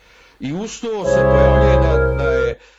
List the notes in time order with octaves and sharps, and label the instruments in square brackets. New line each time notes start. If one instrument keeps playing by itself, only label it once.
[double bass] C2 [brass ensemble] E4 G#4 C5 [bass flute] C#5
[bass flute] A#4